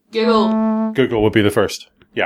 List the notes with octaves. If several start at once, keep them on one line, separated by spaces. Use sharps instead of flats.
A3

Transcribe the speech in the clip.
Google. Google would be the first.